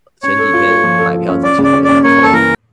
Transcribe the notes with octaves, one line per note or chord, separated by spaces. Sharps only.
C#4 C#5
A4
F4
A4
F3
A4
F4
C#4
C#4 D5
C#3
D5
C#4
C#4 D5
A#3 C#5
C#4 A4
E3 A#4